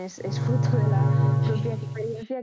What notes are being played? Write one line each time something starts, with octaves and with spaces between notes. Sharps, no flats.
A#2 C#3